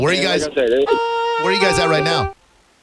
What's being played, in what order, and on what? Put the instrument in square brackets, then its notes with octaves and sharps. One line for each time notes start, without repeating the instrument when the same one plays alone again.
[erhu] A#4
[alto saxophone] G4